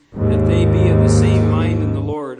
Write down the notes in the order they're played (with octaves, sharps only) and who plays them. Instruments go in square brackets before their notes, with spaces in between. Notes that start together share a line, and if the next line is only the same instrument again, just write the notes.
[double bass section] D#2 G#2